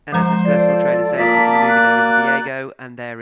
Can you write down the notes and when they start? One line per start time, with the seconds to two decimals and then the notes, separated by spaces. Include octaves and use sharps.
0.12 F3 G#3 C5 A#5
0.44 F4 A4 D5
1.18 A#3 F4 D5 A5 A#5 D#6 B6
1.68 F#4 F#6